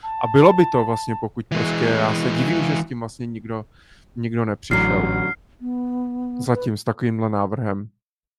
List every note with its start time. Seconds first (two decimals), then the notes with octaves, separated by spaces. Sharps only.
0.03 A5
1.52 E3 G#3
4.71 A1 D3 F#3 F6 C7
5.61 B3
6.53 B4